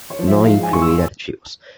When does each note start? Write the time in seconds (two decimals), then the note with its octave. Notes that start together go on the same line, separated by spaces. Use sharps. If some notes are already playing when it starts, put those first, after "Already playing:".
0.10 C#5
0.19 F3
0.27 E5
0.45 G#2 F5
0.63 G#5
0.72 G#2 C#6
0.82 E6